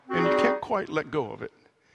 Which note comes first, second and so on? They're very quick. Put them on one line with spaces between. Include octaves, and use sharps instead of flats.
C4 F#4 G#4 D#4 G3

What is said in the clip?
And you can't quite let go of it.